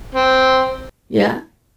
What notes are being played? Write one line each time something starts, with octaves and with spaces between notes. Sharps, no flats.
C4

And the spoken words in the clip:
Ya,